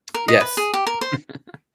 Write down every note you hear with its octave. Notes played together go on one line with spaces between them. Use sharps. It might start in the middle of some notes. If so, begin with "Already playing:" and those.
A#4
D#5
B4
G#4
G4
A#4
C5